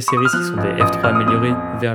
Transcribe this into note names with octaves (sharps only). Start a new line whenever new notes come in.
C#6
D#6
F6
F3 F#6
A1
A1 D#6
A1 F6
D#6
F2 D#6
F2